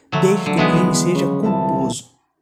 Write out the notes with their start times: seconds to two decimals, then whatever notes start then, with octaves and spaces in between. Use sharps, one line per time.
0.12 D3 F3 F#3 A3
0.46 D3 F#3
0.57 B1 E3 G#3 B3
0.93 E2
1.15 C#3
1.43 C2 E4 F4 A5